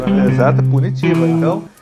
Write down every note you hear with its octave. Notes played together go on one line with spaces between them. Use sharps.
G3
C3
E3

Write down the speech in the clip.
né? Exato, punitiva. Aham. Então,